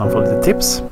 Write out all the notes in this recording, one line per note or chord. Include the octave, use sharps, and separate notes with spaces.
B2 F#3 C#4 B4